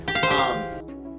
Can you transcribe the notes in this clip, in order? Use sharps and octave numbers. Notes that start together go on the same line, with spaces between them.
G4
F5
C5
G4
F5